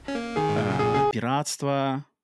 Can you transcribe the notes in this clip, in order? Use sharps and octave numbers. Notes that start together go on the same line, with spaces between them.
C#4
A#3
D#3 G#4
G#2
A#2
C#3
A#2 G#4
C#3 G#4